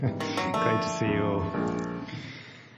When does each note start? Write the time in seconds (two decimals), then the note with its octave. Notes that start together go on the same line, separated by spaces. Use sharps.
0.04 G#2 E3 G3 B3
0.20 D#3
0.37 F#3
0.53 D3 F3 A3 A#3 D4
1.05 E2 C#3 F3
1.54 A#1 A#2 F3 G#3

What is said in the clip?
Great to see you all.